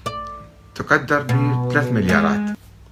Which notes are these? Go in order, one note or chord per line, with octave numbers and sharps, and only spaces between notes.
D5
B2
G#3